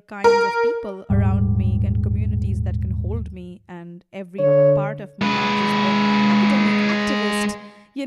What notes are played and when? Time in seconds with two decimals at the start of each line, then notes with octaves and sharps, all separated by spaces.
0.24 A#4
1.10 D#1 G#2 G3
4.39 D3 C#5
5.22 G#3 B4